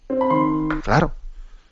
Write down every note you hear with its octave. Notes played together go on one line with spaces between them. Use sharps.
C4
B5
D#3 C6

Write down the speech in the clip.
Claro.